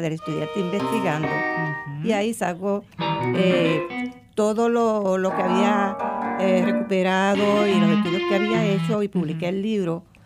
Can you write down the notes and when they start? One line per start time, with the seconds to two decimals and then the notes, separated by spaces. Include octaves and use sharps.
0.20 A#4 D#5
0.79 C3
1.23 D#4 F#4 G4 A#5
2.99 D#3 E3 G3 B4 G#5 A#5
3.19 B2 F#4
3.34 F3 G3
3.50 D#3 A#3 C4 D4
3.65 F4 B4 C5
3.90 B3
5.28 A#2 D#3 E3 C#4
5.47 A3 A#3
5.99 G3 G#3 A#3
6.21 A#2 D3
6.61 A#2 B4 D5
7.35 C#4 G4
7.56 F4 F5
7.72 G#3
8.05 F4
8.55 E3